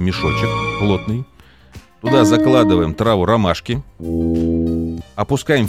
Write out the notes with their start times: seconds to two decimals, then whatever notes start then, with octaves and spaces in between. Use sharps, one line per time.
0.12 A1 G#2 C#4 A#4 C#6 D6
2.07 D#4
4.00 E2